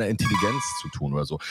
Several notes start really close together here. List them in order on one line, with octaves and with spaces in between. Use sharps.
G#6 C#6 D7 B5 D6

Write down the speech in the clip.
einer Intelligenz zu tun oder so.